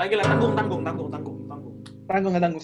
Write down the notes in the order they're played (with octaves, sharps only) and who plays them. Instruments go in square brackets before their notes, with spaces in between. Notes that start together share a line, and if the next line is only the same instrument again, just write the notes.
[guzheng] G#2 C3 D#3 B3 C#4 D4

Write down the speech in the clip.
lagi lah. Tanggung, tanggung, tanggung, tanggung, tanggung. Tanggung nggak tanggung.